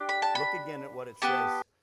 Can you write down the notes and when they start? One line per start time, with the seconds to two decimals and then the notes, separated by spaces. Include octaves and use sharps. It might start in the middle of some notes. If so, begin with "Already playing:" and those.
Already playing: D4 G4
0.09 B5
0.22 A5
0.35 B5
1.22 B3 G4 A5